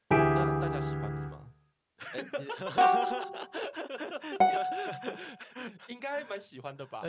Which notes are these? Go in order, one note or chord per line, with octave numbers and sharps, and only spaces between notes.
D2 E3 G4 G#4 E5 D7
F#4 G4
F#5